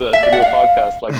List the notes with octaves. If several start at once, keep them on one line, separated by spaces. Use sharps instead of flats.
E5
D5
F#5
F5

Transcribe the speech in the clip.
uh, to do a podcast like